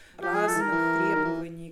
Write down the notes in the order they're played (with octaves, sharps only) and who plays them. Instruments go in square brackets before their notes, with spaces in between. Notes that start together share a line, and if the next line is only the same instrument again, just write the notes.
[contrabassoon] F3 [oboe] G4
[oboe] G#4
[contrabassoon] F3 [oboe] A4
[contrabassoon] E3
[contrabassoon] D#3 [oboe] A#4
[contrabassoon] E3
D#3
E3